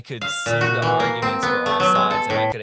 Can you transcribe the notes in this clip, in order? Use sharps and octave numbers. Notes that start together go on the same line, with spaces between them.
F5
A#2
F#4
E3
A#3
C4
B3
A3
F#3
G#3
A4
A2